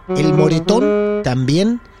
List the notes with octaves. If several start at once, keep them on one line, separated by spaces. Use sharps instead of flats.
F#3
F#3
F#3
E3
F#3
G#3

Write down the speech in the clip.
¿El moretón también